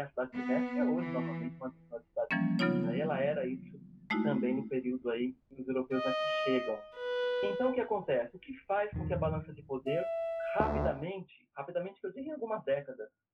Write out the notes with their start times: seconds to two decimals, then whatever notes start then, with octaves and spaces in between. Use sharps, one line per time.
0.34 B3
0.98 E3
2.31 E3 F3 G3 A#3 C#4
2.59 C#3 F#3 B3 D#4 F4 C#5
4.10 G#3 A3 D#4 E4 F#4
5.93 D#5
6.96 B4
8.93 D#1 F2 D#3
9.86 E5
10.60 D2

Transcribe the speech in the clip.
A cidade do México é hoje novamente uma das maiores cidades do mundo. Né? Ela era isso também no período aí que os europeus aqui chegam. Então, o que acontece? O que faz com que a balança de poder rapidamente, rapidamente que eu digo em algumas décadas,